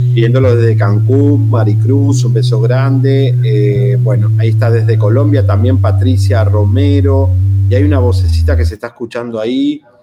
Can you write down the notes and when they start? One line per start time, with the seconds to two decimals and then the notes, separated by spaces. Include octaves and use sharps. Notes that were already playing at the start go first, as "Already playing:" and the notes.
Already playing: B2
0.43 G2
0.49 A2
2.13 B2
3.76 B2
4.17 A2
5.39 G2
7.02 F#2
7.42 G2
7.84 F#2
8.25 E2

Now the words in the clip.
Viéndolo desde Cancún, Maricruz, un beso grande. Eh, bueno, ahí está desde Colombia también Patricia Romero. Y hay una vocecita que se está escuchando ahí.